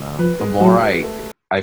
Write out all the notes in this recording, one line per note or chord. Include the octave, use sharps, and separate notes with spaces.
F3 B4
G#3
F#3 F#4
B4
A3